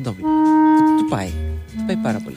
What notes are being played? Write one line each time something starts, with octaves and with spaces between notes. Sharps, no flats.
D#4
D#2
A3